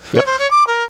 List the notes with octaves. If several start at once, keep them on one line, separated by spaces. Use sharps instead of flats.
C#5
C5
C#5
D6
A#4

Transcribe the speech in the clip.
Ja.